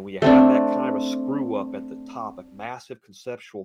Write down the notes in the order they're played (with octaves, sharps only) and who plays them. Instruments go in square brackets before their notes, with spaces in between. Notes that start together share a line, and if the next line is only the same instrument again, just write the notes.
[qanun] A3 C4 D4